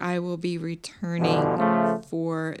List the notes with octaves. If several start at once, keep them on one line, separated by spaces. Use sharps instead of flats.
G2 B2 D3 E3 F3
C#3 F3 A3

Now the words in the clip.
I will be returning for